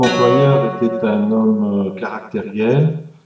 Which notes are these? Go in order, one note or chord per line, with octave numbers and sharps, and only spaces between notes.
F#3 F#4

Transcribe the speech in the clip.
employeur était un homme euh, caractériel